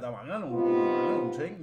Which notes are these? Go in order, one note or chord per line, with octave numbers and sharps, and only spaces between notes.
C3 B3 D#4 F4